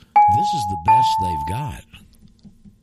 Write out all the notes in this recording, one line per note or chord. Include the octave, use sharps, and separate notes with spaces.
G#5
A5